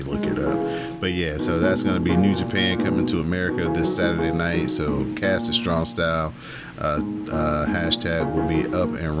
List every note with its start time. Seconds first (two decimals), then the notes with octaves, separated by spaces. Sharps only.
0.12 G#3
0.23 D#3 F#3
0.46 C#3 E3
1.39 B2 D#3
1.62 G#2 B2
1.86 G#2 B2
2.09 A#2 C#3
2.26 B2
2.32 A#2
2.56 A#2
2.71 A#2
2.79 G#2 B2
3.48 B2 D#3
3.65 C#3 E3
3.78 E3
3.83 D#3 F#3
4.01 E3 G#3
4.18 C#3 E3
4.53 D#3 F#3
4.88 G#2
5.23 A#2
6.97 G#2
7.32 A#2
7.67 G#2
7.84 A#2
8.20 A#2 C#3
8.37 C#3 E3
8.54 D#3 F#3
8.81 A#3